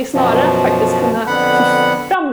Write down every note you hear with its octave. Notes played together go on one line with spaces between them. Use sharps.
F#2 B2 F3
F2 D3 B3 F#5 B5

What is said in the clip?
är snarare att faktiskt kunna få fram